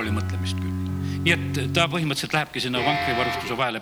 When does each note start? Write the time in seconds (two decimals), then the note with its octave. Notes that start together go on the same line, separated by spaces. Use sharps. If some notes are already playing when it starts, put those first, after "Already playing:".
0.04 F#2
0.88 C#3
2.77 G4 F5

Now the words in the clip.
oli mõtlemist küll nii et ta põhimõtteliselt lähebki sinna vankrivarustuse vahele